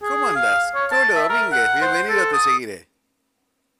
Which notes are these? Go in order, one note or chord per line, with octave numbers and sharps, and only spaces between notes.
G#4
F5
C#5
A5
E5
A#4
F#5
C5
A4
D#6